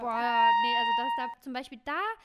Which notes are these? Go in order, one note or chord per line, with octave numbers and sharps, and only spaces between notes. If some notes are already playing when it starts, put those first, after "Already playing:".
A#5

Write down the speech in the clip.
Boah, nee, also das da zum Beispiel, da